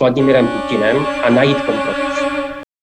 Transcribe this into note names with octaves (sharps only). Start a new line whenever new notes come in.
C#4 D4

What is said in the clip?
Vladimirem Putinem a najít kompromis.